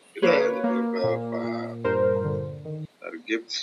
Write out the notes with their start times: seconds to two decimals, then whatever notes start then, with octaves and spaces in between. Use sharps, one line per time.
0.22 A#3 B4 C#5
0.64 A#3
1.04 A#2
1.44 A#2
1.84 G2 A#4 C5
2.24 D3
2.65 D#3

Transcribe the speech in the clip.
Kita yeah. lanjut dulu ke Pak Targib.